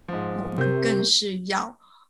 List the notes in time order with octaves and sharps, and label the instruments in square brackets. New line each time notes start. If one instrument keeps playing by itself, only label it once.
[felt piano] G#2 F3
[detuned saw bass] C3 [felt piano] C4 G6 [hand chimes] G4 A#4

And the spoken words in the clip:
我们更是要